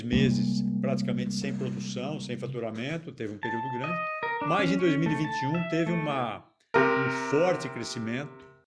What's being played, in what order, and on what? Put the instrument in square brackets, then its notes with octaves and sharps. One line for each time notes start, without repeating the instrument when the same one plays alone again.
[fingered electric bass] C3 G3 G#3 A#3
[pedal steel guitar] A5
D#5
A#4
D4
C#4
C#4
A3
A5
E5
A3
E4
[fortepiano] C3 A#4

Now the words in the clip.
meses praticamente sem produção, sem faturamento, teve um período grande. Mas em 2021 teve uma um forte crescimento,